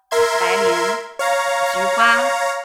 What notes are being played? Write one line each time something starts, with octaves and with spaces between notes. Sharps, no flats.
A#4 E5 C6 G#6
C#5 F5 A#5